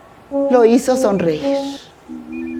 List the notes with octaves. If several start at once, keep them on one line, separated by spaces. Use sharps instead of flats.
C#4
C4
C#4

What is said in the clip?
lo hizo sonreír.